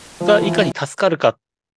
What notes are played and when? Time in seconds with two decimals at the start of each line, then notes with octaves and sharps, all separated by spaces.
0.20 F3
0.41 E3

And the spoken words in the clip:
がいかに助かるか